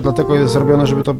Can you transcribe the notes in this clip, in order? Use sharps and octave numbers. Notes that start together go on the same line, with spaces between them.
A#2 F4
G4
F#3 A3 A4
A#4
A#2 A4
A3 G#4